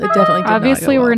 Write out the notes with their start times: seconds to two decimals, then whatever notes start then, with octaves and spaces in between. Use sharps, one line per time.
0.03 G#4
0.10 E5
0.17 D#5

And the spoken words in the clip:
It definitely did Obviously, not go we're well.